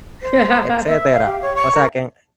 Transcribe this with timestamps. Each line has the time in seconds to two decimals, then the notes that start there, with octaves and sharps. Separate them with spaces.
0.21 C5
0.87 E5
1.12 F5
1.25 G4
1.41 C#5
1.55 C#6
1.75 A#4